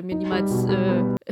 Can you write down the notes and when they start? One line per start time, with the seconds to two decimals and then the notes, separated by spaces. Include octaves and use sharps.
0.12 D#4
0.32 G3
0.50 B2
0.69 G3
0.89 B3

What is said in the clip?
mir niemals äh,